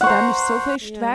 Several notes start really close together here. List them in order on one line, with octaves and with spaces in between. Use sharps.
F#5 C#6 C5 A#5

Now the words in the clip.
von dem ist so fest Ja.